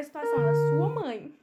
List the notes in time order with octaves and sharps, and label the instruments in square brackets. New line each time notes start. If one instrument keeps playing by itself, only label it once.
[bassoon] A#4
[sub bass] D3